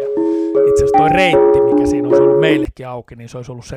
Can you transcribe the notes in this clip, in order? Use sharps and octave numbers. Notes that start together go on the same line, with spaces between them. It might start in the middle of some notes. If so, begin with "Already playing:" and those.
Already playing: G#4 C#5
E4
G#4 C#5
D4 G5
F4 G#4 C#5
D4
F4 G#4 C#5
D#4